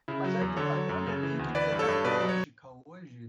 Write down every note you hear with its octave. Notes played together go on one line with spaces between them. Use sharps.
C#3 E4
F#3
E2
D3 A4 C#5
F#3
F#2
C#3
E3
D2
E3 B4 D5
G2
A4 C#5
G2
B2 B4 D5
F#3
C#5